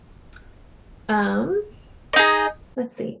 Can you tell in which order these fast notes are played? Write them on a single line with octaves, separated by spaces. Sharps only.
D#5 D#4 G#4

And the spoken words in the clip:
Um, let's see.